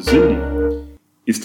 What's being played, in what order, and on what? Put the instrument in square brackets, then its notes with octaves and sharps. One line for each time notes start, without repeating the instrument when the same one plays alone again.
[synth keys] C#2 D4 A#4 F#6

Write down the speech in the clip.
sind, ist